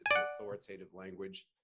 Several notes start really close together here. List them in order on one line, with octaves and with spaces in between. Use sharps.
G#5 D5 F#5